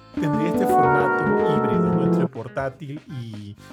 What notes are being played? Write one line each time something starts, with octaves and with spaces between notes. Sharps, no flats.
D4
A3
B3
F#4
A#4
A#4
G#3
A4
A3
F3
E3
F3